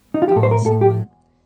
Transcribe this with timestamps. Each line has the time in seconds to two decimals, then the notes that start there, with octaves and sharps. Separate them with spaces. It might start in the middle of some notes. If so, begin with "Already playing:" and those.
0.14 D#4
0.22 F4
0.28 G4
0.36 A2 A4
0.43 C5
0.51 A#4
0.66 A2 A4
0.81 G4